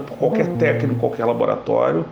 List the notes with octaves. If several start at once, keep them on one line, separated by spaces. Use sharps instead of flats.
D#3
A3
F3
A#2